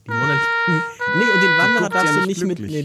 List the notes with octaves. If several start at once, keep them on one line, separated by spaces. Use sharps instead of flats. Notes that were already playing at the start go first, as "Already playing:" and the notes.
A#4
B4
A#4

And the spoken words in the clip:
Die Mona Lisa. Nee, und den Wanderer guckt ja darfst du nicht nicht mit, glücklich.